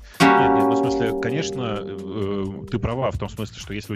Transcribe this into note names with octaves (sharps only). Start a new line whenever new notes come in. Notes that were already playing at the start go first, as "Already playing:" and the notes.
G3 A#3 C#4 F#4